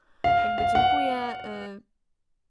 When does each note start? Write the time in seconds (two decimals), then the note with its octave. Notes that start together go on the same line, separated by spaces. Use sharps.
0.24 F5
0.58 F5
0.75 F#5